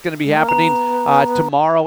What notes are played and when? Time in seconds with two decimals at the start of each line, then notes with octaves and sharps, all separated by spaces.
0.25 G#3
0.37 A#3
0.49 B3 A#5